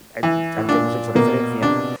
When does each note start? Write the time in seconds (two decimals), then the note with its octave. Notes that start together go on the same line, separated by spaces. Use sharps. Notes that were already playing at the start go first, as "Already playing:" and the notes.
0.23 E3
0.57 A2
0.69 A#2 D4
1.15 B2 A#3
1.62 C3 D4